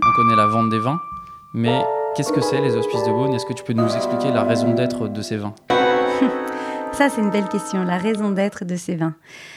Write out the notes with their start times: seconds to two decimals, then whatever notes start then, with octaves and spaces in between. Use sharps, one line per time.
0.02 D6
1.66 A4 D5 E5 F5 A5 A#5
2.26 D4 D#4 A#4 B4 C#6
2.41 G#4 A#4 B4 G#5 B5
2.93 G4 D5 A5 B5
3.78 B2 G3 F4 D#5 E5
5.70 C4 C#4 D#4 F#4 A4 B4